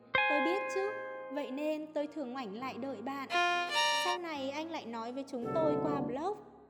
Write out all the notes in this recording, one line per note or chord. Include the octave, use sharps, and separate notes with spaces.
C5 G#5
F4
D5 A#5
F#1 C2 D3 A4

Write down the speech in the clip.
tôi biết chứ, vậy nên tôi thường ngoảnh lại đợi bạn. Sau này anh lại nói với chúng tôi qua blog,